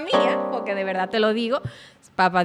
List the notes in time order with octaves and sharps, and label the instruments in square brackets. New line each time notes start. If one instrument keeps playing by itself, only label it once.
[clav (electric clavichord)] G3 A#3 C4 D4 C#5 D#5